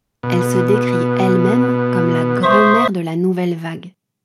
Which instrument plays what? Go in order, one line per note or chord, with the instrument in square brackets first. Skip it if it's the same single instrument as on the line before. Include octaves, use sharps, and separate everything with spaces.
[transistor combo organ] B2
[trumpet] C5 [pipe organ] E5 C#6 D#6